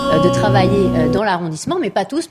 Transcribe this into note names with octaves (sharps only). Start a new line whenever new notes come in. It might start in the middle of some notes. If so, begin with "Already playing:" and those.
Already playing: B1 B2 B3 C#4
B1
B2
B1
B3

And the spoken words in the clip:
de travailler dans l'arrondissement, mais pas tous.